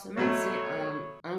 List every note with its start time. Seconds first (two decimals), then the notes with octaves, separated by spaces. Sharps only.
0.17 B2 F#3 A3 C#5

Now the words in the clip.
semaine, c'est un, un